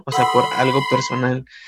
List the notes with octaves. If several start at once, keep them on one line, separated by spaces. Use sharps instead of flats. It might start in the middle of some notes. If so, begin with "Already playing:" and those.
A4 F#5 B5 C6 E6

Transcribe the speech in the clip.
O sea, por algo personal